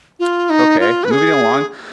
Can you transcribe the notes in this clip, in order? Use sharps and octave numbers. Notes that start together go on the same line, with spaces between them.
F4
D#4
F4
B4
G#4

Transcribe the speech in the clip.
Okay, moving along.